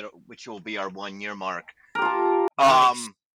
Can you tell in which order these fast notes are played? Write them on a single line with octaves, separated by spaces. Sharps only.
A#4 G4 F4 A5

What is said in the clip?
which will be our one year mark. Nice, Um,